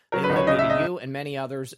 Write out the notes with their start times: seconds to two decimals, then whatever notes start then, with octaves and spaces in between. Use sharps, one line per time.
0.12 F#3 A#4
0.24 B4
0.30 C#2
0.36 C#5
0.47 C#3 D#5
0.59 E5
0.70 D#5